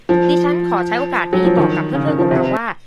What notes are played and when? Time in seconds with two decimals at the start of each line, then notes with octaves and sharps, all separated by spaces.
0.09 F3
1.33 F#3
1.45 F3
1.57 D#3
1.94 C#3
2.07 D#3
2.19 F3
2.31 C3